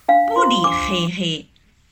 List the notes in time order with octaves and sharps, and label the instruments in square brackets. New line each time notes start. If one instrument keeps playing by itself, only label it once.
[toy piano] D4 F5
F4 C5 C6
D4 D6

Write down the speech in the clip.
不理嘿嘿。